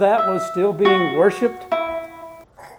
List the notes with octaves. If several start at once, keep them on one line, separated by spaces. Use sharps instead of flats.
E5
F#4
E4